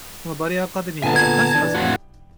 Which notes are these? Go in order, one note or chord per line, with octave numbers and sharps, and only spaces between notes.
A#2 D3 B3 G#5 A5
G#6
E3 D4
F2 A2 E4 F#4